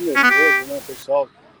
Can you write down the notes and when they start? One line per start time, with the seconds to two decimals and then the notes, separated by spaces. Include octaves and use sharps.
0.16 C#4
0.23 B3
0.30 G4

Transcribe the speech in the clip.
nervoso, né? O pessoal